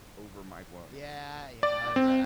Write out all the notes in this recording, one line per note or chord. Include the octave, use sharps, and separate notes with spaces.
D5
C4